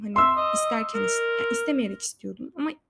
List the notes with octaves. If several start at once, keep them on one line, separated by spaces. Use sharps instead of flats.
E5 C6 E6
D#5
A#4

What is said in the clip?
Hani isterken yani istemeyerek istiyordum ama